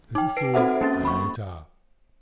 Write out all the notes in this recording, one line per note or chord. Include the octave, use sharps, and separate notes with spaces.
D#4 G5
B4 C7 D7
C4 F#4 A4 C5 E5 F#5
A#3 C#4 A6
B5 C#6